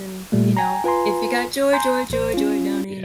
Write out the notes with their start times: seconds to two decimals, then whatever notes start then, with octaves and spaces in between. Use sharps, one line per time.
0.32 A#2 G3 A3
0.57 G5 G#5 A#5
0.84 F4 B4 G#5 A#5 C6
1.73 G#5 A#5 C6 G6
2.10 A1 C5
2.34 C#4 F4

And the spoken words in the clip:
and you know if you got joy joy joy joy down in